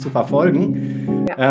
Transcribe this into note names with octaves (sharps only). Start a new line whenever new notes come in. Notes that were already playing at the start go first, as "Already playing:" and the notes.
Already playing: C3
D#3 G#3 C#4 F#4
C3
D#3 G#3 C#4 F#4